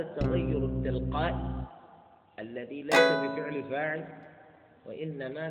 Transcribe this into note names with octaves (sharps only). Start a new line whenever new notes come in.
B1 C3
A3 C#4 G#4 B4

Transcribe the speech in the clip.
التغير التلقائي الذي ليس بفعل فاعل وإنما